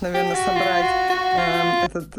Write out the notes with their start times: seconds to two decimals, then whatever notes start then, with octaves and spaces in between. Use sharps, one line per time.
0.14 G4
0.35 F#4
0.56 F4
0.82 F#4
1.10 F#4
1.37 F4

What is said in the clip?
наверное, собрать э, этот,